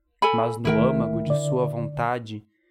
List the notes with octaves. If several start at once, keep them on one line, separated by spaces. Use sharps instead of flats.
A4 G#5 B5
C2 D#3 A3 E4 A#4 G5
D3 D5